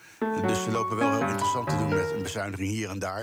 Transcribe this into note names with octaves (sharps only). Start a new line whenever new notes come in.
A3
F#3
C#6
C#4
G2
B5
D#2
A#4